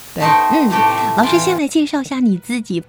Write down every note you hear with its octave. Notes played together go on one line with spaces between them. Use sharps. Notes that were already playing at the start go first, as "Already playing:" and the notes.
A3 B3 D#4 C5 E5 G5
A2 C3 A3 G4 G5
E5
E3 F4 G5